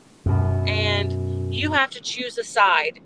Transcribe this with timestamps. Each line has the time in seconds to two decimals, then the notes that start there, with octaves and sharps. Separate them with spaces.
0.26 F#2 B2